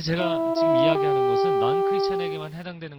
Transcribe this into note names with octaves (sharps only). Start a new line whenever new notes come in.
E4
E4
G4